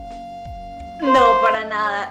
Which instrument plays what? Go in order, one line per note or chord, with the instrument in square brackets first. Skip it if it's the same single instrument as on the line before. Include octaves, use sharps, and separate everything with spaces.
[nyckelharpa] C5